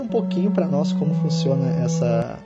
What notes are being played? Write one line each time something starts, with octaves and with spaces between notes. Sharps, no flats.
F#3
E3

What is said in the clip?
um pouquinho para nós como funciona essa,